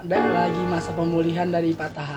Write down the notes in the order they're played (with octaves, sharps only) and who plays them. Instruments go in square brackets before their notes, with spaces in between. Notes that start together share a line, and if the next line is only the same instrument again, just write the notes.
[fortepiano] A#3 D4 F#4 G#4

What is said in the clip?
da- lagi masa pemulihan dari patah